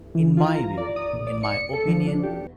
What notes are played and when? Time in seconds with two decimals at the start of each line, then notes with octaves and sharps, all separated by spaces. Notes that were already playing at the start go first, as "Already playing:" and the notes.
0.15 E3
0.37 F4
0.55 A#5
0.77 D5
0.96 D#6
1.13 A#1
1.27 D5
1.43 C#7
1.73 A4
1.88 F3
2.07 D4
2.23 G4